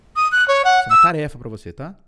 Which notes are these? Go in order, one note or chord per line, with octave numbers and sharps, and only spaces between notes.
D#6
F#6
C#5
F#5
E6